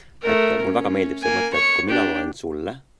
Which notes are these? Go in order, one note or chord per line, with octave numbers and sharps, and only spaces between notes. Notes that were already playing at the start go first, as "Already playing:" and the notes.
A3 A#4
C#4
A#3 G#5
C#5 C#6
D4 G4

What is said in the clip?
et mulle väga meeldib see mõte, et kui mina loen sulle,